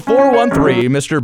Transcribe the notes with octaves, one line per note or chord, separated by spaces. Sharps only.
C#4
C#4
C#5
A1
F#3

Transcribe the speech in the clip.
413, Mr.